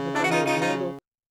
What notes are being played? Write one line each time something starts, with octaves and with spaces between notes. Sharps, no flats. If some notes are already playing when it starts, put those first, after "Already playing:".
Already playing: C#3
D4 E4
F#4
D#4 F4
D#4 F4
D#4 F4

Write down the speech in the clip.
tu tá me ouvindo